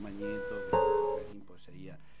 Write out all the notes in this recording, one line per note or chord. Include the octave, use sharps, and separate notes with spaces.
B4
G#4 A4 C5 C#5 A#5